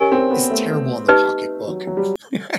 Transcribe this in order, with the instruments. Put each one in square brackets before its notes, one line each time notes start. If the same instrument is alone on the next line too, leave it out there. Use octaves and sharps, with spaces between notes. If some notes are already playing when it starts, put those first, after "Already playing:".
Already playing: [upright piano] C#4 [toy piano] G4 A#4 D#5 G#5 C#6
[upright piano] C4
B3
A3
[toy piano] D#4 G4 B4 D#5
[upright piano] F#3
F#3
G3